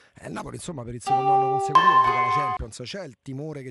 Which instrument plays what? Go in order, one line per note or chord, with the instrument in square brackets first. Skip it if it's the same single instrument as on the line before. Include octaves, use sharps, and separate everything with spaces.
[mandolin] G4
[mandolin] A5 [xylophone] C6
[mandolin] G#4 F#5